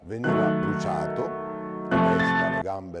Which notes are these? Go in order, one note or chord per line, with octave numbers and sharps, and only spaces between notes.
D#3 F#3 A3 F#6
C3 F3 A3 F#6
A6